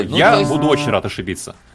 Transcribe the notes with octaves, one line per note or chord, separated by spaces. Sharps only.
D3
D3